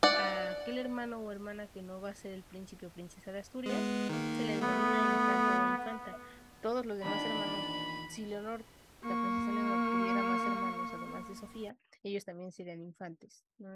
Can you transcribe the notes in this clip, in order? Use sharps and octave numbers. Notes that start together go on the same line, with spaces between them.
D5 F#5
G#3 B3
D#3 A#3
A3 B3
E2 A#2 D#3 D4 B5
A#3 C#6